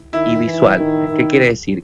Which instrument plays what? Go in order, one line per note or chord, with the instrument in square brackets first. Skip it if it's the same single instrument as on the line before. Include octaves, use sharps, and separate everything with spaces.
[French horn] D#3 [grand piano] E4
[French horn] E3
D#3
D#3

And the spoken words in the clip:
y visual. ¿Qué quiere decir?